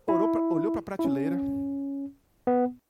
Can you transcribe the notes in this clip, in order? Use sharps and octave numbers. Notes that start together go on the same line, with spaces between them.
E4
E4
C#4
B3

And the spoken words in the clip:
pra, olhou para a prateleira,